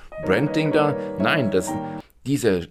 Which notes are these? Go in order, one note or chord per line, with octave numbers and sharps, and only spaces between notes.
D#5
D#3 G3 A#3 A#4 C#5
C#5
B4 D#5
B4
D#3 G3 A#3 A#4 C#5
D#3 G3 A#3 C#5 E5
D#3 G3 A#3 G5 A#5